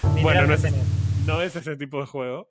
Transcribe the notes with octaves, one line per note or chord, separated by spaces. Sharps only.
F#2 A2 D3